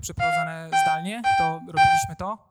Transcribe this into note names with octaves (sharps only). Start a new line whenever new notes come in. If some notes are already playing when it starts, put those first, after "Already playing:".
F5
G5
G5
G5